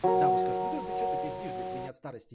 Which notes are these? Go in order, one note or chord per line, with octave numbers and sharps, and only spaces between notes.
F#3 A#4